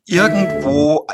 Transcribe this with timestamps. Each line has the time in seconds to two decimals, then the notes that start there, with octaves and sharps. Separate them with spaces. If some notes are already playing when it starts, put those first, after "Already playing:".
0.16 D#3 E3 E5
0.35 G#3 A3
0.54 D2 G#3
0.67 F#2 A#2